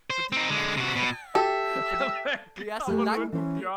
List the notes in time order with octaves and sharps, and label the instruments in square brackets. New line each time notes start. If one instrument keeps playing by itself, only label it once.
[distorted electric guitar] C5
C4 D#4
D3 G#3
C3 F#4
B2
[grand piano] G4 [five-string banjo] A4 [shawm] E5
[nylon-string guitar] G#3 A3 [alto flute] G4
[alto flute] E4
[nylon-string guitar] E3 C5 [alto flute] C#4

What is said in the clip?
Fordi, fordi det er så langt-